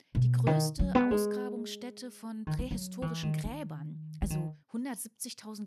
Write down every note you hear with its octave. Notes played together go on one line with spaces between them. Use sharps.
B2
D#3
F#3
B3
G#3
D#3
E3
F#3
E3
D#3
D#3
E3
D#3